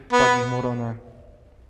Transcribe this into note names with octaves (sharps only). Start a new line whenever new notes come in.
B3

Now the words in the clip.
pode desmoronar.